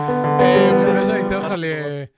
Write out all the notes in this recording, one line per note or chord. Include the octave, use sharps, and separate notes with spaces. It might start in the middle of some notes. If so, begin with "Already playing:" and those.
Already playing: D3
B3
D3
B3
G3
B3
G3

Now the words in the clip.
אה, לפני שאני אתן לך